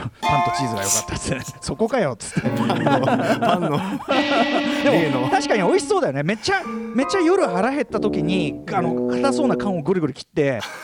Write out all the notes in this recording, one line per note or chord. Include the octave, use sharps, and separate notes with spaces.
F4 D#5 A5
D2 A#2 C#3 C#4
C#4 D4
A3 A#4 D6
F4 C5 B5 C6 D#6
A#4 C5 C#5 F5
D2
B2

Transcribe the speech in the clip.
パンとチーズが良かったっつってそこかよっつって。パンのパンの例で確かに美味しそうだよね。めっちゃめっちゃ夜腹減った時にあの硬そうな缶をゴリゴリ切って